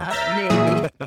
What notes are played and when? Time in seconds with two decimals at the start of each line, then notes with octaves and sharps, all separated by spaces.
0.10 E5 A#5 F6 G6 A6 B6
0.50 A#2 E3 F#3 G#4 E5 D#6